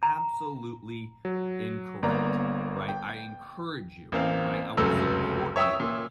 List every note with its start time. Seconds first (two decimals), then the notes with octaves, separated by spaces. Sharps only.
0.03 A#5
1.25 F#3
2.03 G1 A#3 B3 D5 A#5
2.89 G5
4.12 A1 A#3 C4 F5
4.77 F1 C#2 F#2 F#3 A3 E6
5.56 C#5 E5 G5 D#6 E6
5.80 A#2